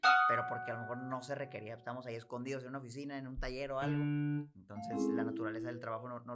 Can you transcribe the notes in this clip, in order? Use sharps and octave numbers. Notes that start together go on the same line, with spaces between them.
F#4 F#5 D#6 F6
D3
A3 F5
G#3 C4 C#4 E4 G#4 A4
E4
B4